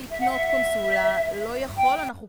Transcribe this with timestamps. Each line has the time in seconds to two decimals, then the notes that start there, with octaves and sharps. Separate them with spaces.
0.10 E5
0.20 F#5
0.30 E5
1.76 G5